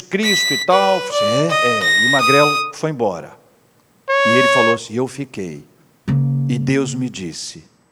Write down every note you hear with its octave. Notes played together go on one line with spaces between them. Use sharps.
B6
B4
D5
D#5
A#6
D#6
C#5
C#3 A#3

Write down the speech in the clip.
Cristo e tal. Falei, é, é. E o magrelo foi embora. E ele falou assim: Eu fiquei. E Deus me disse: